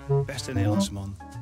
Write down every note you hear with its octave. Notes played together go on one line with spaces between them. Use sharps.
C#3
G2
G#2
G3